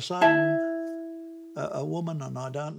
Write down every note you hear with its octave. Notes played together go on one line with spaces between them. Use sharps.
E4 E5 A5